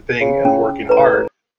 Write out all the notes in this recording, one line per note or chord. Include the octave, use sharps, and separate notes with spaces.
C#3
C#4
A2 B4 A#5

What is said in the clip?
thing and working hard.